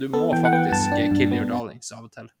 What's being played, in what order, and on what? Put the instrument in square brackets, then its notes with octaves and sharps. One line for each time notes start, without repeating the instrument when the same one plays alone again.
[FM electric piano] B3 A4
E3 G5
F#5
B3 G5
G2 A5
D4
G2
B3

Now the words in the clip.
Du må faktisk kill your darlings av og til.